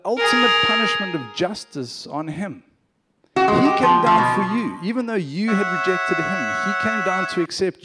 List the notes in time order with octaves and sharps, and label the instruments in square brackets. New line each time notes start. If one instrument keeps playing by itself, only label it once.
[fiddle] G#4 A#4
[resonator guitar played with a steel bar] F#4
G#3
G4
F3
F3
B2
[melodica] C#5 E5 F#5